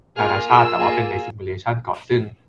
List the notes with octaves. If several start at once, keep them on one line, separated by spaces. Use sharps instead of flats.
A#3 F4 G#4 F6
A#3 F4 G#4 E6
A#3 F4 G#4